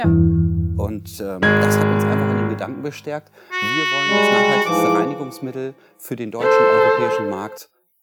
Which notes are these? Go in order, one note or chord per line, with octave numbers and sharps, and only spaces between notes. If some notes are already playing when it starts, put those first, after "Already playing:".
E2 G2 E3
G#1 G#3 G#6
F#4
G3 G#3
G#2 E3 F3 D6
A4 C5